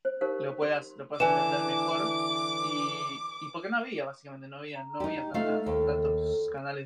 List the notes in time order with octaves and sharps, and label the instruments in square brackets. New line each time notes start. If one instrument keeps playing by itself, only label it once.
[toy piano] C5
D#4 G4 A#4 C5 F5
C6
[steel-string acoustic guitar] D3 E3 [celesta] G#5 E7 [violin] D6
[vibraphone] A#5
[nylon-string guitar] D#4 G4
[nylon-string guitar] A3 F4 F5 [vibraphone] D#4 A4 D#5
[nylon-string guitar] D#2 [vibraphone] A4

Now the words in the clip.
lo puedas, lo puedas entender mejor. Y, y, porque no había, básicamente, no había, no había tantas, tantos canales